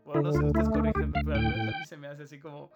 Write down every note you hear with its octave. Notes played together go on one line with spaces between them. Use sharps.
D3 E4
D2 F4
A3 E4
D2 D4
D2 G4
D2 F5
A2 G5
A2